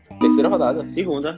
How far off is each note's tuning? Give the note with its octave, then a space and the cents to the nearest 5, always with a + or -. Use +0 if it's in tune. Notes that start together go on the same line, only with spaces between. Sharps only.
B3 +10 D#4 +0